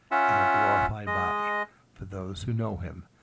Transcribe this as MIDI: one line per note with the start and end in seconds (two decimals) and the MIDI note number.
0.11 0.86 61
0.11 0.86 65
0.11 0.86 76
0.11 0.86 78
1.07 1.63 56
1.07 1.63 75